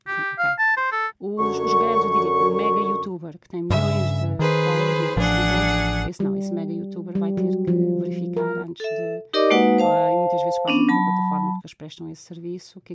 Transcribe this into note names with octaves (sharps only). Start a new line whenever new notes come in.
G4
F5
A5
C5
A4
F#2 D3 C#6
G2 C#3 E5
D#3 G#4 B4 C5
A1 F3 D4 G#4 F#5
G3
G3
F#3
F3
A#4
A4 E5
D#4 G4 A#4 D5 D#5 D6
G#3 A#3 D#4 F#4 B4 F#5
C5 F5 A5
B3 C#4 D4
F#3 A5 B5